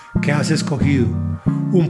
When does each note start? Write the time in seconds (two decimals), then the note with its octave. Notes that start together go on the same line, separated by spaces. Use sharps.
0.15 A#2 F3 G#3
0.81 F#2 D#3 G3 A#3
1.46 D3 F3 G#3 C#4